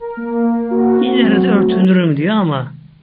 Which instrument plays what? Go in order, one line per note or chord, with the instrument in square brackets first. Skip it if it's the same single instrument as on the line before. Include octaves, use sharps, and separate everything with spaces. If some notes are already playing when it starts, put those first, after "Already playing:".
Already playing: [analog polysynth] A#4
A#3
A#3
F#4
C4
F#3
A3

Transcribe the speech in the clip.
İleride örtünürüm diyor ama